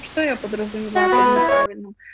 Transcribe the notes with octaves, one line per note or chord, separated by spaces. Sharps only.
F#4
B3
E4
C#5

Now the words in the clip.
Что я подразумеваю под неправильным?